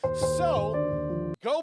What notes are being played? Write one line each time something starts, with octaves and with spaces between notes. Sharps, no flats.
D#2 C5
D#2 C5
D#2
D#2
D3 D5
D#2
F3